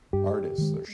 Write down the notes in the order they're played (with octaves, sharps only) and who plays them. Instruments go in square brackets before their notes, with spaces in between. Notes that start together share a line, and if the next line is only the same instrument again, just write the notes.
[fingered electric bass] G2 [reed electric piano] G4
[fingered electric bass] D#3 G#3